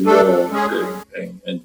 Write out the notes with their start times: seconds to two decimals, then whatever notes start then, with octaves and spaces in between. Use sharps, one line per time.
0.06 A3 D4 A4
0.51 G#3 C#4 G#4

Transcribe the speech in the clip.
vio en,